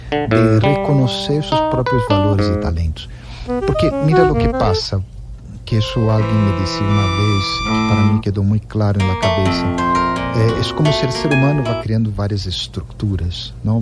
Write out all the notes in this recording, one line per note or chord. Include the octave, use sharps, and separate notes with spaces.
D3
A2
G3
D#4
B4
D4
G#2
B3
G4
D#5
C#4
F#4
A#3
C4
A4
C5
E3
D6
A2
A#3
A3
F2
C5
A#4
A#2
F#4
A3
A#3
G#5
E4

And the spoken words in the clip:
de reconhecer seus próprios valores e talentos. Porque mira o que passa, que isso alguém me disse uma vez e que para mim quedou muito claro na cabeça. É, é como se o ser humano vai criando várias estruturas, não?